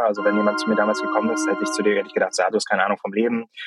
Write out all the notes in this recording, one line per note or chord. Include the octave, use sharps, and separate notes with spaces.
D#4 F#4 C6 F6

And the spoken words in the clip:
Also wenn jemand zu mir damals gekommen ist, hätte ich zu dir hätte ich gedacht, so, ja, du hast keine Ahnung vom Leben